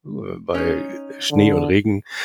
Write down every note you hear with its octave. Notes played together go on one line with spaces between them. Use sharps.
C#4 D#4
D3